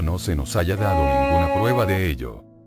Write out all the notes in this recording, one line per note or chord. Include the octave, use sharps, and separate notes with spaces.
C#4